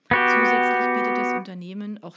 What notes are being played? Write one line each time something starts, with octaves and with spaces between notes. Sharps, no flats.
B3 F#4 G4